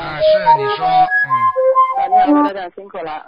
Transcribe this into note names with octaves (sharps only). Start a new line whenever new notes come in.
D#5
A#5
G#4
F#5
G#6
C6
C5
C6
G5
F#5
D4